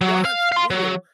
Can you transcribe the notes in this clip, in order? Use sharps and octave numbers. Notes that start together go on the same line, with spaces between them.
F#3
F5
F5 C6
F#3